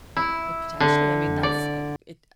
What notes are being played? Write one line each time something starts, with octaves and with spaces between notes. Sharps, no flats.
E4
D3
D5